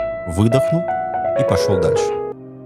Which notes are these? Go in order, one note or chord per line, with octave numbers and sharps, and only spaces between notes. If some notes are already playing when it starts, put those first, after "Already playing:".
Already playing: E5
E5
F#5
F#5
E5
C#5
B4
G#4
A#4
A#4
G#4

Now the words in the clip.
выдохнул и пошел дальше.